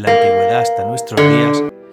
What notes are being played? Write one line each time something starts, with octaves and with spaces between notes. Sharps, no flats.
A#3
D3